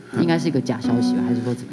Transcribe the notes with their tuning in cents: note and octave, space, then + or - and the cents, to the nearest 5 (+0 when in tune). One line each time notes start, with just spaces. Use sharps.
G3 -15 B3 +0
F#3 +10 B3 +0